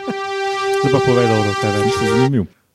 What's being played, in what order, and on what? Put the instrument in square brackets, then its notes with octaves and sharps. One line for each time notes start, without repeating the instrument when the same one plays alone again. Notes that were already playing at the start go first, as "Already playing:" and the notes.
Already playing: [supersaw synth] G4
G4
A#4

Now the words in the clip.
Zdaj pa povej, Lauro, kaj več. Sliši se zanimiv.